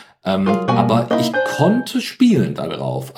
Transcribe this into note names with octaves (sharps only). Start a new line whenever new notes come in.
F#3 F4 G#4 A#4 F5
B2 F3 G3 A#3 F#4 G#5
A#3 D#4 E4 D#5
D4 C5 G#5 G6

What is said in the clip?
Ähm, aber ich konnte spielen darauf.